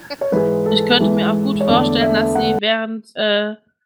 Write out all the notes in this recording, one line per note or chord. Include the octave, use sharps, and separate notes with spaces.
C#5
G#2 E3 G#3 B4
A4
G#2 E3 G#3
C#5
E2 D3 A3 D5
E5
D3 A3 F#5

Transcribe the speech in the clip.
Ich könnte mir auch gut vorstellen, dass sie während, äh,